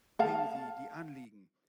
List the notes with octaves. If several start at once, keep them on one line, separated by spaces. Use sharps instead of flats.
F5 A5